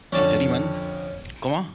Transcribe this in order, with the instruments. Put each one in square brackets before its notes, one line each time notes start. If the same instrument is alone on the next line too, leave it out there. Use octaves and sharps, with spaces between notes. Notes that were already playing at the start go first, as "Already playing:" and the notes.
[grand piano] F2 D3 [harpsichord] C#4 D5 A5